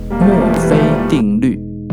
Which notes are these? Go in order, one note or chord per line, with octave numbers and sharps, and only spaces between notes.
G3 A#3
F3 A3
G3 A#3
F3 A3
E3 G3
E3 G3
F3 A3
G3 A#3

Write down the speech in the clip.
墨菲定律，